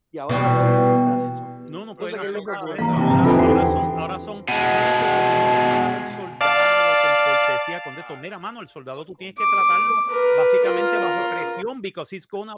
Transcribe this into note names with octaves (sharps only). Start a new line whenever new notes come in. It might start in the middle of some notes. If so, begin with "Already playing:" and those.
B2 E3 G3
E3 A#3 F5 A#5
C3 C4 E4 E5 G5 A5
G#2 D3 F3 B4 A5 A#5
E3 D4 D#4 F4 A4 C5 G#5
E2 F#4 G4 C5 F#5 G#5
B2 G#3
D5 F5 A5
D6
A#4 B4
F4 A#4